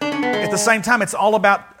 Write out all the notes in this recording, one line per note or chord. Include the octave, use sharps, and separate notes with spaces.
D4
C#4
B3
G#3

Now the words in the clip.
At the same time, it's all about